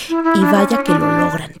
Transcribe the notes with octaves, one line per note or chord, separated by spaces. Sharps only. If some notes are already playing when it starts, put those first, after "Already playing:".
E4
E4
D4
C#4
C#4
D4
D4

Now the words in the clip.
y vaya que lo logran.